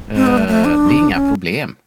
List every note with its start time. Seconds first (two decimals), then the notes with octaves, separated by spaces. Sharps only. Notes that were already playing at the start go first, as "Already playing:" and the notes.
0.15 C4
0.26 B3
0.37 A3
0.48 A3
0.65 D4
1.14 C#4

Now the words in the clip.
Eh, det är inga problem.